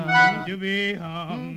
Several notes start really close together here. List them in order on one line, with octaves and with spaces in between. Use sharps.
F#5 F#6 B5